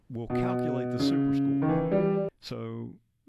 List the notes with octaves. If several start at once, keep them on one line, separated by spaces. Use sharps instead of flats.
B2
C#3
D#3
E3
G3